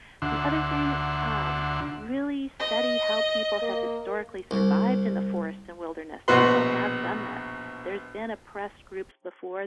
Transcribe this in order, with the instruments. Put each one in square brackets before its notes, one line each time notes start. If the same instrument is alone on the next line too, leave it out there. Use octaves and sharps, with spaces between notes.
[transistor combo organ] D2 D3 E5 F#5 C6
[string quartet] D#5
[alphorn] A#3
[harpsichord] C2
[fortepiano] A#1 B2 F#4 B4 C6